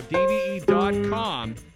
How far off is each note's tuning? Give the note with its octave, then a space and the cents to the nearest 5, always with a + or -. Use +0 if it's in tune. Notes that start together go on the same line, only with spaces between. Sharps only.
C5 +30
G#3 -45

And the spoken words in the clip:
DVE.com,